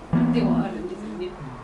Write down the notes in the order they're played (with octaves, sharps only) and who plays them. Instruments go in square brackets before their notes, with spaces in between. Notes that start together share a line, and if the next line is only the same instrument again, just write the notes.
[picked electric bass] E3 A#3 B3